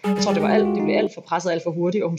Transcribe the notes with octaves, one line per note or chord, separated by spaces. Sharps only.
G3 G#4
G3
G3 G4
G#3
F#4
F4
D#4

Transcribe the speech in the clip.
jeg tror, det var alt, det blev alt for presset, alt for hurtigt, og hun